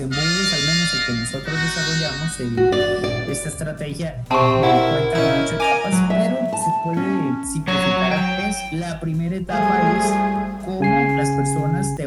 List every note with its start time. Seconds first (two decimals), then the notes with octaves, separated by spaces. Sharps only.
0.11 D5 D#5 F5
1.44 D#4 F#4
2.57 F#4
2.72 D5
3.04 D5
4.31 C3 C4 A5 C#6
4.63 E4 A#4 F#5
5.15 C#4 D#4 E4
5.60 D#5 G#5 A#5 D6
5.92 F#3
6.10 E5
6.53 A5
6.97 C#4
7.68 F#3 C#5
8.11 G5
9.49 F3 G3 A3 G#4
10.80 C#3 G#5 C7